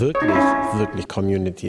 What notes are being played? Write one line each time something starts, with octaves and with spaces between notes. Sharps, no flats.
C#5
D#4
E4
C#4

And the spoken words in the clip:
wirklich, wirklich Community.